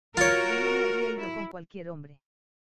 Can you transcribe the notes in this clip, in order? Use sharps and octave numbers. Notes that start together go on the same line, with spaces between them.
F4 F#4 A#4 C#5
E4